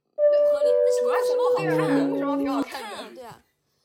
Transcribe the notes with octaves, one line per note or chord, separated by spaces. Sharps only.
D5
B4
D#3
C#4